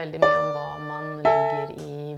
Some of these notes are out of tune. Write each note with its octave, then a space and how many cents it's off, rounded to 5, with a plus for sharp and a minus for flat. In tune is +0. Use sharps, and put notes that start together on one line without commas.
A#4 +30 D5 +0
A4 +30 E5 +0 G#5 +0